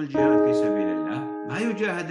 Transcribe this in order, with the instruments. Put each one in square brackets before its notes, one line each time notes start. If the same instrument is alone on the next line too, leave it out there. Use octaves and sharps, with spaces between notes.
[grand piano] D#4 G#4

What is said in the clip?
الجهاد في سبيل الله؟ ما يجاهد